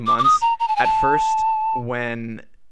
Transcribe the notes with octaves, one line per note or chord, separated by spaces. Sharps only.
D6
D6
D#6
A#5
A#5
A5
G#5
A5